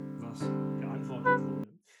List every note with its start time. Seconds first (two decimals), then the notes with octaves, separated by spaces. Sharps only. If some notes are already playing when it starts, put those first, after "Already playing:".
Already playing: D3 G3 C4
0.40 D3 G3 C4
1.26 D3 G3 C4 B4